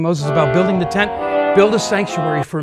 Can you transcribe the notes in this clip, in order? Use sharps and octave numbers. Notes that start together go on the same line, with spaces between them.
F3 A3 D4 G4
C#3 F#3 A#3
E3 G3 B3 D4
F3 G#3 B3
E3 A3 C4 F4